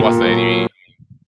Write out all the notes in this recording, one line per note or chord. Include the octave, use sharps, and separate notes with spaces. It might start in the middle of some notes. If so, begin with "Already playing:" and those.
Already playing: A#2 A#3 G4 A4
F#3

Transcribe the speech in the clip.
what's the anime?